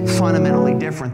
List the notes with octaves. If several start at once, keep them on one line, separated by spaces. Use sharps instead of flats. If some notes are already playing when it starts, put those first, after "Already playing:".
Already playing: A2 F#3
B3